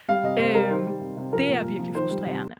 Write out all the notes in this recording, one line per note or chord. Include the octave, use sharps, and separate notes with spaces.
G3 F5
C3 D#5
C3 C5
G3 A#4
D#3 C5
G3
C3
C3
F3 A#4
A#2
A#2
F3
D#3 C5
G3
C3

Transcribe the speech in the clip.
Øhm, det er virkelig frustrerende.